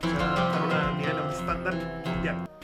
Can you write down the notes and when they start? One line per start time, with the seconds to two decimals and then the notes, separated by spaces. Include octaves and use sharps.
0.03 F2 E3 E4
0.19 F3 F4
0.36 C3 F3 G3 G4
0.53 B3 B4
0.70 F2 C4 C5
1.03 C3 F3
1.38 F2
1.71 E3
2.06 F2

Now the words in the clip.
O sea, están Sí. a un nivel, a un estándar mundial.